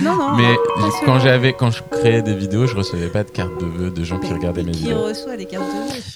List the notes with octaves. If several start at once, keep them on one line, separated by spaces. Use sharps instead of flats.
B5 D6
C#6 E6
E4 A#4 C#5 B5 D6
A#5 C#6
F#5 A#5
F#4 C#5
D4 A#4 C#5
F#4 B4
F#4 B4
D4 F#4 B4
D4 A#4 C#5
D4 G4 B4 C#5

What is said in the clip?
Non, non. on mais quand j'avais, quand je créais des vidéos, je recevais pas de cartes de vœux de gens qui regardaient mes qui vidéos. reçoit des cartes de vœux?